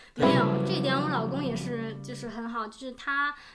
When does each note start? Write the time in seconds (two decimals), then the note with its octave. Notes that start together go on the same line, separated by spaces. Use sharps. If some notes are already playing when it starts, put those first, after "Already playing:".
0.22 F2 C#3 F#3 G3 A#3 C4 E4 B4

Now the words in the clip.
没有，这点我老公也是，就是很好，就是他。